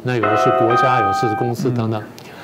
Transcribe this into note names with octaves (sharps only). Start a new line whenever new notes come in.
F#4 C5 D#5 E5 F#5
G5 D#6